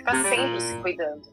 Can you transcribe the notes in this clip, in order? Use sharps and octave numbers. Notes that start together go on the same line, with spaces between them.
C3
G3
A#2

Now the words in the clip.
estar tá sempre se cuidando,